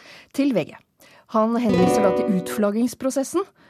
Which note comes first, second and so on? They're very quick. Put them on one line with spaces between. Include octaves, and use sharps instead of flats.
B3 B4 F#4 C#4 D4